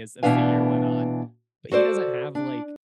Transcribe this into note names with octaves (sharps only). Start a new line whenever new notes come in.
B2 E3 B3 D4 F5 G#5
F#4 A4 C5 D5
D4